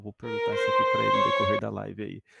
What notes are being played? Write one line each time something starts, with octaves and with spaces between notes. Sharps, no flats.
A#4
C5
C5
C#5